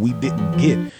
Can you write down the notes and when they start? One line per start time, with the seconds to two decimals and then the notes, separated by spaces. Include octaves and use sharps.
0.09 E2
0.23 E2
0.38 E2
0.53 F3
0.68 D4